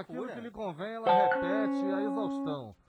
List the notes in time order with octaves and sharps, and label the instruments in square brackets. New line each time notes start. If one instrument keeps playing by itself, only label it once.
[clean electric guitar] C5 A5 [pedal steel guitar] F#5
[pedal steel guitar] C#4 C#5 F#6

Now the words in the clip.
aquilo que lhe convém, ela repete a exaustão.